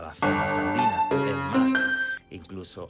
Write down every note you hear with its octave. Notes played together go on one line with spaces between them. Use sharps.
G1
A5
C#3
C4
G6